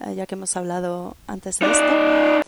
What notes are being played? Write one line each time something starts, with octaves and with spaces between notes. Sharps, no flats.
D#4 D5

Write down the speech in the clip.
ya que hemos hablado antes de esto,